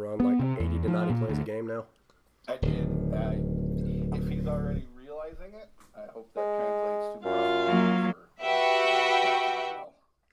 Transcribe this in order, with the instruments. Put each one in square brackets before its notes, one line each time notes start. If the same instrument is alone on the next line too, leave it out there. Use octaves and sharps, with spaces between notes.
[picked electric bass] B3
C3
E2
F3
A#2
D2
[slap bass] D1 D#3
[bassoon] G#3
[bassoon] F#2 [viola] F4 F5
[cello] F#3 A#3
[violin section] F#4 G4 B4 E5 F#5 G5